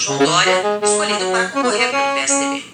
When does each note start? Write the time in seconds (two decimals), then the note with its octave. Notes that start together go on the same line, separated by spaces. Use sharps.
0.08 C#3
0.19 C#3
0.26 D#3
0.44 F#3
0.63 G#3
0.81 G#3
1.09 G#3
1.18 F#3
1.55 C#4
1.62 B3
1.70 G#3
1.78 B3
1.92 C#4
2.28 C#4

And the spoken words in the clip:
João Dória, escolhido para concorrer pelo PSDB.